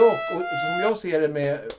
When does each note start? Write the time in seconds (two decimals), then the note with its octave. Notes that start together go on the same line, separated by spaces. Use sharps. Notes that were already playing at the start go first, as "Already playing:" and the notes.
Already playing: E5
0.40 F5